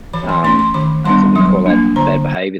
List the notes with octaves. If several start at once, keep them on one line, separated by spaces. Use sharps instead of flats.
E3 B5
C6
A3 C#4 C6
C6
D#3 B5
G3 B3 D4 C6
F#3 C6
A#3 D4
D3 A#5